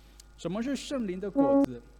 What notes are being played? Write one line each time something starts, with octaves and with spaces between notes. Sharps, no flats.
C#4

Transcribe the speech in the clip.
什么是圣灵的果子？